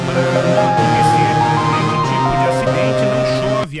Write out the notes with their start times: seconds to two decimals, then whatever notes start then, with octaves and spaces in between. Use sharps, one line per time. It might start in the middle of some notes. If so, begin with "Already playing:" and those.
Already playing: C3 F3
0.15 C5
0.35 D#5
0.57 G#5
0.77 A#2 D#3
1.41 A#5
1.57 C6
1.73 D#6
1.89 C6
2.04 C3 A#5
2.26 F5
2.46 C5
2.67 C3 D#5